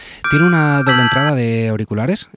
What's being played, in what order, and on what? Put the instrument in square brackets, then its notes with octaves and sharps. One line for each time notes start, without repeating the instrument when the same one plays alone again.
[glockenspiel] D6 F6 G6 D7
A5 E6 G6 G#6 B6 F#7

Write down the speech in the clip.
Tiene una doble entrada de auriculares.